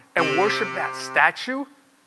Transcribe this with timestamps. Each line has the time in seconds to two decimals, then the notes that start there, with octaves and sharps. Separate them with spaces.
0.18 C3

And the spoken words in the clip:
and worship that statue